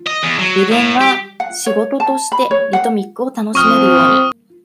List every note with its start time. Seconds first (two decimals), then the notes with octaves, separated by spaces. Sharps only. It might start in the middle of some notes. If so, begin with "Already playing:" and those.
0.07 D#5
0.23 E2
0.39 F#3
0.72 A2
1.01 G4
1.40 F#5
1.66 C#5
2.00 A5
2.32 B5
2.51 C#5
2.73 F#5
3.55 F3 C4 C#6 D#6 F6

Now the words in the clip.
自分が仕事としてリトミックを楽しめるように、